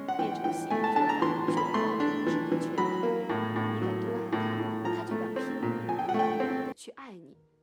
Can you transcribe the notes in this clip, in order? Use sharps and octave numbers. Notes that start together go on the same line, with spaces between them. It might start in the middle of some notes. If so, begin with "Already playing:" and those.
Already playing: G#3 C#4
F#5
E3 G5
E3 G5
A3 G#5
A5
D4 A5
A#5
E3 C6
E3
B5
A3 C6
D4
E3
E3
F#3 B5
A#3
A2
A2
F#3
A#3
A2
A2
F3 A#5
A3
C4
A#2
F3 G#5
G5
F#5
A3
G5
C4